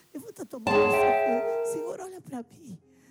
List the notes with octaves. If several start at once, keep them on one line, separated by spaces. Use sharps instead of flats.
G#4 C#5 F#5 A5 C6
E5 G5 D7
A#4